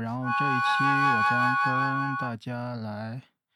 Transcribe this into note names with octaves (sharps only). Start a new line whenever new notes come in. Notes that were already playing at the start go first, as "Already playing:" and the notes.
G#5 C#6 F#6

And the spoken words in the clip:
然后这一期我将跟大家来